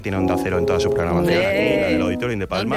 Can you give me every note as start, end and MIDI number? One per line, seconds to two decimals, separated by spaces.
0.15 0.42 52
0.15 0.42 60
0.15 0.42 61
0.15 0.42 64
0.15 0.42 66
0.52 1.01 45
0.52 1.01 48
0.52 1.01 68
1.07 1.39 41
1.07 1.39 53
1.53 1.82 50
1.53 1.82 60
1.53 1.82 63
1.53 1.82 70
1.53 1.82 71
1.87 2.25 59
1.87 2.25 63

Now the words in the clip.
tiene Onda Cero en toda su programación Hombre, aquí, la del Auditorio de Palma.